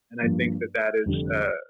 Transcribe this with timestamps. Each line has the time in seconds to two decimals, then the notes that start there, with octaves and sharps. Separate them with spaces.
0.21 G2 F3 A#3
1.06 F1 F2 D3 G3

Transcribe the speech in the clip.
And I think that that is uh,